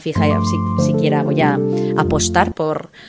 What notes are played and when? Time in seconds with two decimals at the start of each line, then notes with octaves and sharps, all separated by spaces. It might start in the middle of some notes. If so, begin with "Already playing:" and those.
0.15 G2 F3 A3 C6
0.31 D6
0.47 C6
0.78 D3 F3 A3 D4 C5
0.94 A4
1.09 G4
1.25 F4
1.41 C3 G3 D4 G4
1.57 A4
1.73 F4
2.04 F2 F3 A3
2.35 F4